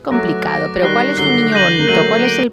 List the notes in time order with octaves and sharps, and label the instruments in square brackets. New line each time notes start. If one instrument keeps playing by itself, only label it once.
[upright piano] F#3 A3 [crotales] D6 F#6 A#6 D7
[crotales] D6 F#6 A#6 D7
[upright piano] D#3 G3 [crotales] F#6 C7 G7
[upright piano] D3 F#3 [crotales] F#6 C7 G7
[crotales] G6 A#6 D#7 F#7
[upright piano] A#3
[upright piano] F#3 A3 [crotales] G6 A#6 D#7 F#7
[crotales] G6 D7 F#7